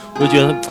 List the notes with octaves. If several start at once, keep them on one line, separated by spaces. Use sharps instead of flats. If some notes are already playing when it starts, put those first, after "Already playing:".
Already playing: G#3
G#4
F4 A#4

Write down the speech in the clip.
我就觉得